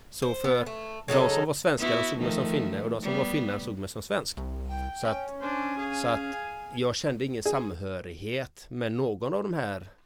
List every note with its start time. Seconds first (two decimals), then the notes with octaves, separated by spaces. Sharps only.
0.22 C5
0.44 B3
0.66 A3
1.08 C#3 F#3 D#4 A4
1.78 B3 E4 F#4
2.18 D#3 F3 A3
3.02 G3 B3
4.37 C2
4.68 G5
5.05 C#4
5.40 D4 C5 G#5
5.78 G#4 F5
6.31 G#5
7.46 G#4